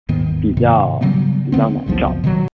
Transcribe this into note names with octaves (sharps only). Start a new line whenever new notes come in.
D#1 G#2 D#3 B3
G#2 C3 D#3
C#3 F#3 G3 B3
D3 D#3 B3 C4
G1 C#2 F#2 F3
B2 D#3 E3 F#3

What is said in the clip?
比较比较难找。